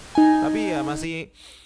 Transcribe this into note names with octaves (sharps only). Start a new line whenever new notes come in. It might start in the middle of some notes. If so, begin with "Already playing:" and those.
D#4 G#5